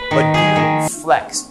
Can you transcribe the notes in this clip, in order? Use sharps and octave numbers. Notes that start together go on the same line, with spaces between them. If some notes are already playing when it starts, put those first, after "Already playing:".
Already playing: B4
D#3
G#4
D#3